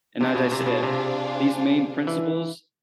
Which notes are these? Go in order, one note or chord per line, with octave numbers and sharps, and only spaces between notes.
C3 D4 F4 G#4 C5 F5
B2
C3
B2
C3
E3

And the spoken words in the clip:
And as I said, these main principles